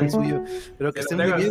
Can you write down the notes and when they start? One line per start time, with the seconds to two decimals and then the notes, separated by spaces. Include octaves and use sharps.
0.01 D3
0.13 A3
0.25 F#4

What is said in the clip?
el suyo. Pero que, estén muy bien.